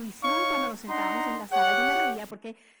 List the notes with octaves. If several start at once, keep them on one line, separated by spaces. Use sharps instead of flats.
D#4 C#5 F5 C#6
D4 D#4 F#5 A#5 C6
G4 C#5 F#5